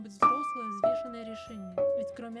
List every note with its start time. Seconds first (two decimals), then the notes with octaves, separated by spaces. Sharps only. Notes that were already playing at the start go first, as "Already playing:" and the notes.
0.22 D6
0.84 E5
1.78 C#5